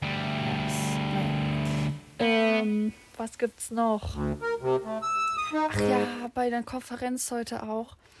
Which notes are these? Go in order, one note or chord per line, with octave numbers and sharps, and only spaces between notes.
D2 G3
B3
D2
A#4
C3
A3
E6
D#6
D#4
G#2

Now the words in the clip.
Ja, das, naja. Ähm, was gibt's noch? Ach ja, bei der Konferenz heute auch.